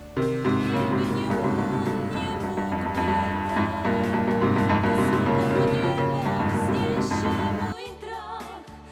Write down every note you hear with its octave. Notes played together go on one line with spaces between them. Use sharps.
C3 D#3
G#2 C3
A#2 C#3
G#2 C3
G#2 C3
G2 A#2
C#3
G#2 C3
G2 A#2
G#2 C3
G2
F2
G2
G2
F2
G2
F2
G2
F2 G#2
G2 A#2
G2 A#2
G2 A#2
G#2 C3
G2 A#2
F2 G#2
G2 A#2
G#2 C3
G#2 C3
A#2 C#3
C#3
C3 D#3
C#3 F3
A#2 C#3
G2
F2 G#2
G2 A#2
G#2 C3
C3 D#3
G#2 C3
F2 G#2
F2 G#2
G2